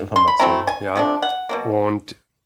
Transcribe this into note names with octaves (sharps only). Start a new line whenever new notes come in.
C6
B5
F#3 A3 C4 E4 A#5
G#5
C3 F3 A3 D4
F#5
B2 F#3 A#3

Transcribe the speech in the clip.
Information. Ja, und